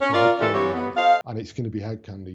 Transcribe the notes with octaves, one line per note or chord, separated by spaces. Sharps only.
C#4
F4 A#4 D5
D#2 E3 F4 G4 A4
E3 F#3 C4 F#4 G4 C#5
B3
A4 C5 D#5 F5